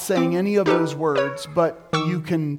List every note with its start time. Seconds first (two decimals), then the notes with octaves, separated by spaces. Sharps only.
0.16 C4 D6
0.66 D#4 G4 A4 B4
1.16 B4 C#5
1.93 D#3 C#6 D6 E6